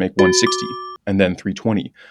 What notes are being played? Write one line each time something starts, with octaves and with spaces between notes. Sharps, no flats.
F#4
D6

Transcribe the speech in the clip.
make one sixty and then three twenty.